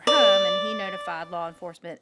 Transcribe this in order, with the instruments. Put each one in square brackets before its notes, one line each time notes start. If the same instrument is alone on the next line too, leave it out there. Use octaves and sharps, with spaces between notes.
[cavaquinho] D5